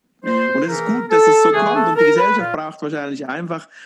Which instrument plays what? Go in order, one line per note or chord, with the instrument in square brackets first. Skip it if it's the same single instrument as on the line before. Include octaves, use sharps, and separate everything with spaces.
[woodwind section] C5
C#3 E3 A3 A#4
A4
C#3 E3 A3 G#4
A4
A#4
B4
A#2 F4